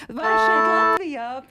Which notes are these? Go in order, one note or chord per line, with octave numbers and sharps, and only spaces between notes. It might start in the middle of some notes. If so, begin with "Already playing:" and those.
A3 A4 A5
E4